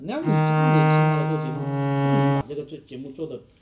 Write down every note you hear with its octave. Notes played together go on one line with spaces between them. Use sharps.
D#3
C#3